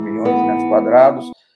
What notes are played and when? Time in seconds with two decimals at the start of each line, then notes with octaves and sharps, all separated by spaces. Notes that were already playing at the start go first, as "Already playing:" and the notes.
Already playing: G#2 E3
0.25 B3